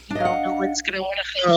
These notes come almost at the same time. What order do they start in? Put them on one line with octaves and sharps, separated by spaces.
D4 D#5 F5 F#5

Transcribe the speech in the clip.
You know, no one's gonna want to hug.